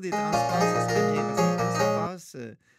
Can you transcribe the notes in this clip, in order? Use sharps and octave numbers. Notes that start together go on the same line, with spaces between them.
G#3
A#2 C#4 F4
F3 F4
D#4 G#4
A#2
F4 A#4
G#3
A#2
F3 G#4 C#5
A#2 A#3
D#4
G#3 C#4